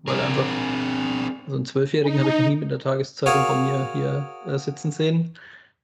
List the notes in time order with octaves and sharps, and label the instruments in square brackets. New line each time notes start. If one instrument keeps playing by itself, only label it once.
[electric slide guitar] C4 A#4 [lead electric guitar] D4 G#4
[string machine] D#4
[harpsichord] F#4 G#4 A#4 C#5 F5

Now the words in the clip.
weil einfach, also einen Zwölfjährigen habe ich noch nie mit der Tageszeitung bei mir hier äh, sitzen sehen